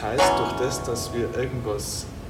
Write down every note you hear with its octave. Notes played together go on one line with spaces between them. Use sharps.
B2 E3 F#3 C#4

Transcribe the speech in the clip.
heißt, durch das, dass wir irgendwas